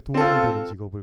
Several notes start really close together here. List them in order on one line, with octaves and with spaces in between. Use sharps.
C4 A4 F4